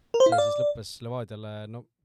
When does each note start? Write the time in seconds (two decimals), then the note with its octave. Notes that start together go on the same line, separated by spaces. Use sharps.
0.14 A#4
0.20 C5
0.26 E4
0.32 F5
0.38 D5